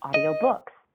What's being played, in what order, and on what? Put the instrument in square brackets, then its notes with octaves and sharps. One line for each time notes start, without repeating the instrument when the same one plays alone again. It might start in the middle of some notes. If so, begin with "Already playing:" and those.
[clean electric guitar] D#5